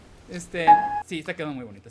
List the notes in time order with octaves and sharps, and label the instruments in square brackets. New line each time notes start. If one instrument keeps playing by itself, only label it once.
[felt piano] G#5